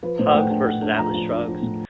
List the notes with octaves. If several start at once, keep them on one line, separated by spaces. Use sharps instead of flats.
F3 B4
A2 C5
G5
A3 F#5
D4 G5
D4 F#5
D4
F3 A#5
F3
D4
F3
A2